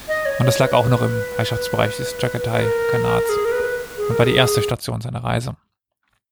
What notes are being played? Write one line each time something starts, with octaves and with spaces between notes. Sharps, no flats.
D#5
C#5
C#5
B4
B4
A#4
G#4
A#4
B4
G#4
A#4
G#4